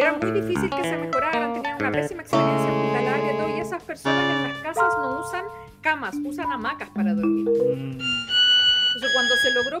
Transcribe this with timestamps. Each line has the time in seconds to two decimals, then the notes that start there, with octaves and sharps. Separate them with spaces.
0.01 D4
0.22 A2
0.56 C#2
0.72 C#4
0.84 E3
1.13 E5
1.33 A#3
1.65 A5
1.80 G#2
1.94 D3
2.33 C#3 G#3 A3 E4 E5 C#6 D6
4.05 C#3 D5
4.76 A4 F5 A#5 C6 F6
6.13 D4
6.45 B5
6.66 C#6
6.96 G#3
7.24 E4
7.46 A#4
7.60 B4
8.01 F6
8.31 F#6
9.04 G#6